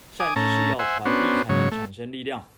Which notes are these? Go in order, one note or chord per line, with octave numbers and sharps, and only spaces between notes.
G#5 D6 D#6
A2 C#4 A5 A#5
C5 E5 F#5 G#5
B3 C#4 D4 F#4 C5
G#2 C#3 F#3 C#5
A3